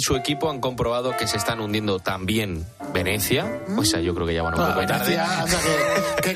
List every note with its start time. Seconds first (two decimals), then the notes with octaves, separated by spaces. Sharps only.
0.13 F#4 G4 F5
1.09 F4 A4 E5 F5
1.30 A#3
2.80 G1 C#2 C#3 D4 F5
3.06 F2
3.21 A6 B6 C7
3.43 A2 C3 D5 B6
4.40 F#5 F6
4.63 G2
5.63 E3 D5 D#6 C#7